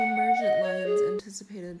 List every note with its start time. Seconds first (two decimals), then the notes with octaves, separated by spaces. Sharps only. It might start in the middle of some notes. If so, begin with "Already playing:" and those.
Already playing: F#5
0.39 D#5
0.63 C#5
0.86 G#4